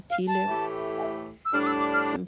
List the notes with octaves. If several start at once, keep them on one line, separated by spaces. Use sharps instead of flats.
F5
A5
A2 E3 A3 E4 G4
E6
A2 G3 D4 F6
D6
E6
D6
F6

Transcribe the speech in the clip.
Chile en